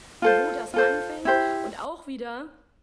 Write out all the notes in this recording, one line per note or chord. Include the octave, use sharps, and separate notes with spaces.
F4 A4 C5
F4 A4 C5
E4 G4 C5